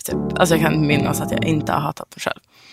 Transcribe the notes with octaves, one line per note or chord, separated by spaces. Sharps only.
D2 D3 F#3 A3
D2 D3 F#3 A3
B1 A2 G3
B1 A2 G3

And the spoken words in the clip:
Typ. Alltså jag kan inte minnas att jag inte har hatat mig själv.